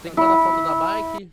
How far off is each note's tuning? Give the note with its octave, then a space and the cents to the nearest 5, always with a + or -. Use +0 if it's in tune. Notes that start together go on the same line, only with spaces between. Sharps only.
E4 -15